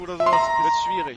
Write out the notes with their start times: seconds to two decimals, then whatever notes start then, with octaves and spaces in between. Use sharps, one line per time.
0.20 E5
0.26 C6
0.33 A#5